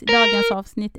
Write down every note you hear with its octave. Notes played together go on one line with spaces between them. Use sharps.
A#4